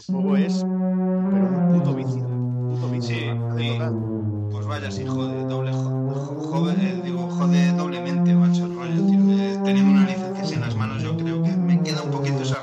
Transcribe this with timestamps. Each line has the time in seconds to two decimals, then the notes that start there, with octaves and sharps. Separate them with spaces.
0.09 F#3
0.23 G3
0.38 F#3
1.25 G3
1.40 F#3
1.54 F3
1.69 F3
1.80 C#3
1.91 C3
2.02 B2
3.00 A#2
3.88 A2
4.02 A2
4.17 G#2
4.75 G2
4.97 C3
5.19 C3
6.06 C#3
6.21 D3
6.36 D#3
6.51 E3
6.61 F3
6.73 G3
6.83 F#3
6.94 F3
8.69 F3
8.83 E3
8.98 G3
10.00 F#3
10.15 F#3
10.30 G3
10.44 D#3
10.55 A#2
10.67 A#2
10.72 G#2
10.77 A2
10.88 A2
10.99 D#3
11.10 E3
11.21 E3
11.31 E3
11.46 F#3
11.61 F3
11.75 D#3
11.90 D3
12.05 C#3
12.19 C#3
12.34 C3